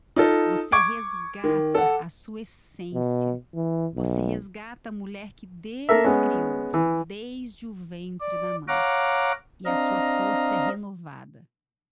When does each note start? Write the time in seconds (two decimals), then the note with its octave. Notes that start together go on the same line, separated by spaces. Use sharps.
0.16 D#4 F4 A4
0.72 C#6 D6 G#6 D7
1.44 D#3
1.75 A4 F#5
2.94 B2
3.54 E3
3.95 B1
5.89 A#3 A4 A#4 E5
6.04 G#3 B3 C#4
6.74 E3
8.20 D5
8.68 C#5 F5 F#5 A#5 D6
9.66 C4 D4 D#5 F5 A#5